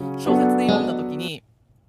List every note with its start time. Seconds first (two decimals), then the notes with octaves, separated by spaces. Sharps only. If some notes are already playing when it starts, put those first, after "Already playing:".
Already playing: C#3 F#3 C#4
0.26 F#3 B3 D4 F#4 A4
0.69 G#3